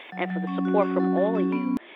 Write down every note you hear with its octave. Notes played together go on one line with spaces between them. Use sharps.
F#3
F#3
C#4
F#4
C#4
F#3
F#3
C#4
B3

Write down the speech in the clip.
and for the support from all of you,